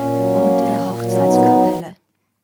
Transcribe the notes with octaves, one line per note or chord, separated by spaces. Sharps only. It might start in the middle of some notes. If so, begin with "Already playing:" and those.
Already playing: A#2 C#4
F#3
A#3
A#2
A#2
F#3
C#4
A#2 B3 D#4
F#3